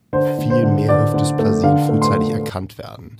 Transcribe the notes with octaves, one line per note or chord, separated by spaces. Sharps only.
D3 C5
D3
C5
D3
D3 D5
D3
A3
D3 F5
A3
C6
A3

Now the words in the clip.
viel mehr Hüftdysplasien frühzeitig erkannt werden.